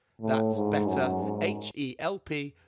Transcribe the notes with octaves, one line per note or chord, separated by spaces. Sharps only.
A2
G#2
F#2
G#2